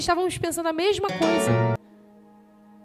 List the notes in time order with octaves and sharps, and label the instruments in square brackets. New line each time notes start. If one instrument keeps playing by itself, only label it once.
[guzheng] F#3
A3 A#3 A#4
[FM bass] A#2